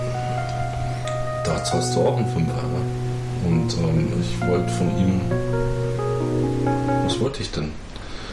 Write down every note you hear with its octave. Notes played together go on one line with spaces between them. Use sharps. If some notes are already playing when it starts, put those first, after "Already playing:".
Already playing: B2 D#5
F#5
F5
F5
B2
D#5
D#5
F5
B2 F#5
B2
A#2
F3
A#2 F5
F3
B2 C#5
A#4
G#4
B2 D#4
C#4
C#4
C#4
A#2 F4